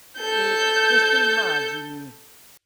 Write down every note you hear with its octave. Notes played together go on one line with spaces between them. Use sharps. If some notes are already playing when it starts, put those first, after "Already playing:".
A4 G6